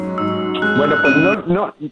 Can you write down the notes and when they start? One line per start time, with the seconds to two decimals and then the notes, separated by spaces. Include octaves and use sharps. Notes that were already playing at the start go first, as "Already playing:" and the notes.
Already playing: G#2 F#3 C#4
0.18 G#2 E6
0.62 G#3 F#6
0.84 E6
1.05 C#3 D#7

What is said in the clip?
Bueno, pues no, no,